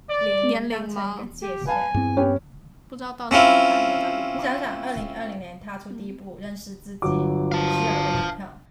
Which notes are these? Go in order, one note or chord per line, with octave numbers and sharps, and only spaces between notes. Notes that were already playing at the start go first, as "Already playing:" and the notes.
D5
G4
B4 F5 G#5 A5
E2 G2 C4
B3 C#4 G4
C4 C#4 E4 F4
G1 F#3 D6
F5 A5